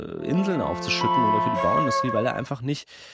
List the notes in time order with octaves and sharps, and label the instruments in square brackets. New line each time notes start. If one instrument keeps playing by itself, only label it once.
[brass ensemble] F3 A3
[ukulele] B5
[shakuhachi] C#5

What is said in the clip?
äh, Inseln aufzuschütten oder für die Bauindustrie, weil er einfach nicht